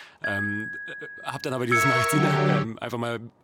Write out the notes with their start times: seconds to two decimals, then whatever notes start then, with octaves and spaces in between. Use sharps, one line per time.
0.24 G#6
1.71 A#4 E5 C#6 E6 G#6 C#7
2.12 D3 F#3 G4